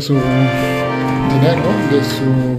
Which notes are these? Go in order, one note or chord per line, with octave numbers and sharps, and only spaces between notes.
C3 F3 D5 F5
C3 D#3 G4 A#4
F4 A4
A#2 F3 D#4 G4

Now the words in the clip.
su dinero, de su